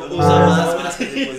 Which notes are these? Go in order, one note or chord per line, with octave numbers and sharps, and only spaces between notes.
G2 D3 F3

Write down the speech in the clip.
usa máscara. máscara